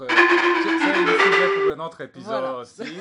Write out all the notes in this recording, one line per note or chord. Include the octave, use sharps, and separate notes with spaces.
E4
F4
F4
E4
F4
E4
E4
D4
F4
A4
G4
G4